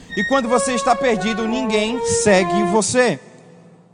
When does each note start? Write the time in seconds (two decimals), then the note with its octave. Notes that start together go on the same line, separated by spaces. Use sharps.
0.12 A#6
0.45 C#5
1.17 F#4
1.49 A3
1.89 A#4
2.36 F4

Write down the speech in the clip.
E quando você está perdido, ninguém segue você.